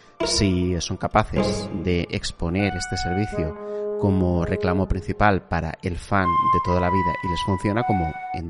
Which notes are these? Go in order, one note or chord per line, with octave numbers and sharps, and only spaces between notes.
E4 A#4
C2 G#2 G#3
F#5
G#3
C6
B5
F#5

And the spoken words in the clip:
si son capaces de exponer este servicio como reclamo principal para el fan de toda la vida y les funciona como en